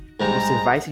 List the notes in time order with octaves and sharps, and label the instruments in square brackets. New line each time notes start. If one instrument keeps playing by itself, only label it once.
[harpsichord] G#2 G3 [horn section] G#3 A#5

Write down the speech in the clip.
Você vai se